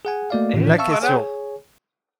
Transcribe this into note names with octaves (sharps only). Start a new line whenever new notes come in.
G#4 F#5 G#5
A3 A#3 F#4 D5 D#5 F5
A2 D#3 E3 C#4 F4
E5 F5 A5 C#6 E6
G#4 C#5 G#5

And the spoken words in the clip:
la voilà. question.